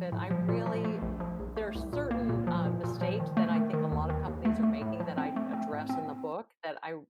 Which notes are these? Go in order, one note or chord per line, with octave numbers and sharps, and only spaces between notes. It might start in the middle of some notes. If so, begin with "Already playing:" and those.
Already playing: F3
A2
F3
A#2
F3
A3
A#1
F3
A#1
A3
C2
A#2
A#3
A#2
F3
A#2
A#2
F3
D#3
A3
D#3
D#3
D#2
D#3
D#2
A3
A3
A2
F3
C4
A3
C4
A2
C4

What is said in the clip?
it. I really, there are certain uh, mistakes that I think a lot of companies are making that I address in the book that I,